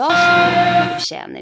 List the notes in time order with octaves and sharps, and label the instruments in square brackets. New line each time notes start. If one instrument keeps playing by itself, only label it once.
[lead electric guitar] B1 F4